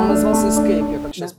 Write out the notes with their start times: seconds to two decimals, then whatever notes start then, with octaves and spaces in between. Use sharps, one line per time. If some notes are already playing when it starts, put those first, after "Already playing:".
Already playing: A3
0.09 D4
0.33 A3
0.56 D4
0.81 D4